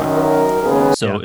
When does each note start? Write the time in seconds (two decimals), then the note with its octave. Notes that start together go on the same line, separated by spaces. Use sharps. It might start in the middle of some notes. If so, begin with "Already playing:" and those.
Already playing: F#2 D#3 F#3
0.15 A#4
0.63 D#2 C#3 G#3 B3 G#4